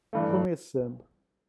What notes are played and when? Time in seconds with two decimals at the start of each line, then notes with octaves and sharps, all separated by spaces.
0.13 G2 E3 A3